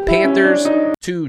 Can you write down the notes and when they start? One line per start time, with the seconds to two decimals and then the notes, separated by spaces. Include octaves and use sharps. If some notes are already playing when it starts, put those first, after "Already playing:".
Already playing: G4
0.08 E4
0.24 C#4
0.44 D4
0.65 D#4